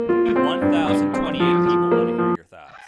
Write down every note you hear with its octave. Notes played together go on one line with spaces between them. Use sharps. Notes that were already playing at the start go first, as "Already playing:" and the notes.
Already playing: A#3
F4
C4
G2
G2
C4
F3
F3
A#3
F3